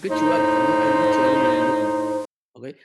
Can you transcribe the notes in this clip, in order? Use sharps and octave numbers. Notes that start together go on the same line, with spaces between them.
A2 D#4 C5